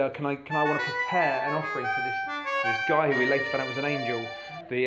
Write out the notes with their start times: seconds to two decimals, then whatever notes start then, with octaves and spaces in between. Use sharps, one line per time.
0.50 A5
0.65 F#4
0.78 B4
0.98 B5
1.20 A5
1.46 C#5
1.62 G#4
1.83 G5
2.28 D4
2.45 C#5
2.64 G5
3.12 A#4 D5